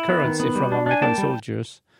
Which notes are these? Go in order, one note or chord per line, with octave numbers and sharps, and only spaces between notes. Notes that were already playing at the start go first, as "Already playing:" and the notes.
Already playing: E4
B3
D#3
B3
G3
D4
D4 G#5
A#3 G5 A5
G3